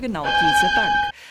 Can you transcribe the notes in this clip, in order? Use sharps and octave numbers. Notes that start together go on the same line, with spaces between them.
G#5 G6